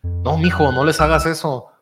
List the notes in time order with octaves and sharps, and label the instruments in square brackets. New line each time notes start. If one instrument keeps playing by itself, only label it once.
[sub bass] F2
[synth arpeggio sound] F#6
[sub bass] B1 [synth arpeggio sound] E6